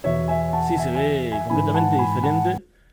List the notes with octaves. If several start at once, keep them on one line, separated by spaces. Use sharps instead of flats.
E2 B2 C#5 E5
E5 G#5
F#5 A5
E5 G#5
E5 G#5
E5 G#5
G#2 E3 G#5 B5
F#5 A5
G#5 B5
F#5 A5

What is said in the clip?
Sí, se ve completamente diferente.